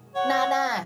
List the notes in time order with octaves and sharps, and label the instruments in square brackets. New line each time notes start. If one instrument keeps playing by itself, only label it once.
[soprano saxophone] C#5 [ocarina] F#5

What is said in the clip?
หน้าหน้า